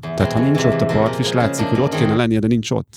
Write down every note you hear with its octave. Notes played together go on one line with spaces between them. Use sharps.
E2
B2 G#3 C4
F2
C3 E3
E2
C3 F3 A#3
A#2
F3 G#3
C#3
F3 A#3 D4
F#2
D#3 G#3 C4